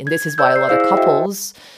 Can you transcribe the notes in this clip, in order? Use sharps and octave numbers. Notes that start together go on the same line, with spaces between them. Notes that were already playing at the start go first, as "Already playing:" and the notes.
G#6
C5 D5 E6 G6
C7
E4 G#4 C5 F5 E6 C7
E6
F#4 C5 D#5 E5 G5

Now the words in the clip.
And this is why a lot of couples